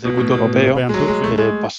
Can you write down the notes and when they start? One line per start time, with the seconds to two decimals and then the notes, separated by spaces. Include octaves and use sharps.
0.05 B2
0.17 A2
0.31 B2
0.89 G#3
0.94 F#3
1.08 G#3
1.24 A3
1.38 G#3